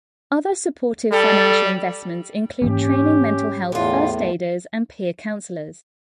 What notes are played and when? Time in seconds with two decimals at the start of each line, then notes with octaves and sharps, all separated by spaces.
1.12 G3 A4
2.62 G#2 E3 A#3 C#4 G4
3.72 E2 A2 D3 F4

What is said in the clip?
Other supportive financial investments include training mental health first aiders and peer counselors.